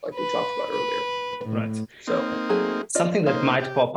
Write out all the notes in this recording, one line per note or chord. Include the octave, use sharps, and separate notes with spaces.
B4
B4
A2
A#3 C4 D#4
F#3 A3 G#4
F4 D5 D#5
A#3 D#4 C5 F5
G4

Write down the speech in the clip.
like we talked about earlier. Right. So something that might pop